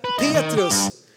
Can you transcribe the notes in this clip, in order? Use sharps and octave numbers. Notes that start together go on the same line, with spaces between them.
B4
C2 D#5
D#3
G4
G2